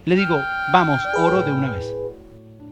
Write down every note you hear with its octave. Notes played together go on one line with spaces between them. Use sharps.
G5 F6
G#4 B4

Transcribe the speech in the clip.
Le digo, vamos, oro de una vez.